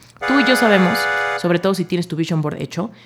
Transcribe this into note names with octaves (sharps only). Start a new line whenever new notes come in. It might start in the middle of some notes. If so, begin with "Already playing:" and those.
G#4 B4 D5 F5 F#5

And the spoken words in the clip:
Tú y yo sabemos, sobre todo si tienes tu vision board hecho,